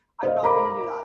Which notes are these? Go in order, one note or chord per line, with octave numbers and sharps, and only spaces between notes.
C5 D#5 F5
A#4 A#5 B5 D6